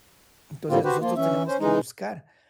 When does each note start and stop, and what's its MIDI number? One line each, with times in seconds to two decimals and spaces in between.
0.70 0.79 45
0.70 0.79 50
0.70 0.79 55
0.70 0.79 58
0.70 0.79 60
0.70 0.79 65
0.84 0.97 66
0.84 0.97 67
0.84 0.97 71
0.84 0.97 72
1.01 1.14 53
1.01 1.14 58
1.01 1.14 65
1.17 1.43 52
1.17 1.43 61
1.17 1.43 76
1.48 1.57 61
1.48 1.57 72
1.60 1.79 52
1.60 1.79 56
1.60 1.79 63